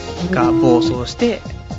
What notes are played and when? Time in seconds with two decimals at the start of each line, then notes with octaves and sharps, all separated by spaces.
0.20 F3
0.29 F#3
0.38 E4